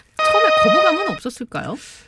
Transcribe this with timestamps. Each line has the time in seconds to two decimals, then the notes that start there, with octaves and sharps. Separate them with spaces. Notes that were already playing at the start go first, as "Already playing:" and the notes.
0.19 D#5